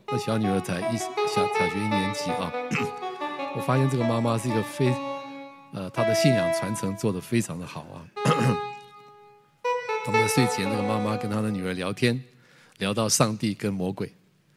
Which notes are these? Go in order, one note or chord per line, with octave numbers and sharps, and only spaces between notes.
G#4
F#4
E4
F#4
G#4
G#4
A4
D4
B3
B3
G#4
F#4
D4
C#4
C#4
D4
E4
C#4
D4
C#4
E4
G#4
B4
A4
A4
B3
C#4
B3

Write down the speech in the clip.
那小女儿才一小小学一年级啊，我发现这个妈妈是一个非，呃，她的信仰传承做得非常的好啊。他们在睡前，这个妈妈跟她的女儿聊天。聊到上帝跟魔鬼，